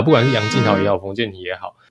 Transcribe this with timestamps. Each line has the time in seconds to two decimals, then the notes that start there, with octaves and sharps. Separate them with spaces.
0.10 D#3 D#4
0.49 D#3 G3 B3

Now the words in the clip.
不管是杨晋豪也好，冯建廷也好，